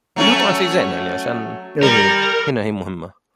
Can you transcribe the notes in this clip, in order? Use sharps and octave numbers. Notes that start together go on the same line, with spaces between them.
F#3 A3 C#4
G3 A#4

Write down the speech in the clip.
واللي هو طبعا شيء زين يعني عشان إيه هنا هي مهمة.